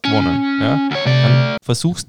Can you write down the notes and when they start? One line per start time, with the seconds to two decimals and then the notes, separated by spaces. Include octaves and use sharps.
0.05 C#4
0.91 D2 C#5
1.06 C3 A3 D5